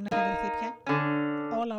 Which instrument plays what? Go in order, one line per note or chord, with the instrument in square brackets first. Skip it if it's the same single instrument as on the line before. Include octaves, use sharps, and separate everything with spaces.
[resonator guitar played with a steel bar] A#3 D#4
D3 C#4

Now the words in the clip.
να εφευρεθεί πια. Όλα